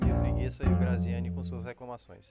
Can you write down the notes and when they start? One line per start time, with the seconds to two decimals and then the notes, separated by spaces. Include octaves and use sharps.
0.02 A#1 D#2
0.63 F2 F#3